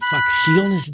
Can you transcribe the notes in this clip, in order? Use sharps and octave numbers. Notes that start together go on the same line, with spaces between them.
B5 F#6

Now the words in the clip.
facciones